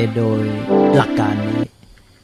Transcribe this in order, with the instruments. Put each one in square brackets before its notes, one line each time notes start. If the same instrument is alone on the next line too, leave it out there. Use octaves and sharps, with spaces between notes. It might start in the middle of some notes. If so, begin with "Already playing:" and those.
Already playing: [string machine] C4
D4
[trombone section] G2 D3 G3 [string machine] E4